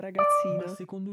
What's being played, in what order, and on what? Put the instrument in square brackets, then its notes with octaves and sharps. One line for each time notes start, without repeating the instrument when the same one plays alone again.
[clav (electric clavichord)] D5